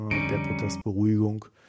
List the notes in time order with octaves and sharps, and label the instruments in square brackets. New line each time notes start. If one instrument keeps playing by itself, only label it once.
[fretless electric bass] F2 [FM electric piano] D3 [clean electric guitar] G3 C#4 D#4 [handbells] D7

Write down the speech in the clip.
äh, der Protestberuhigung